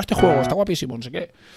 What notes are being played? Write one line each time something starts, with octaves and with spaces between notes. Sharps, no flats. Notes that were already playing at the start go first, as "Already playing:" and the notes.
B2 F#5
E5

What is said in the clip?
este juego, está guapísimo, no sé qué.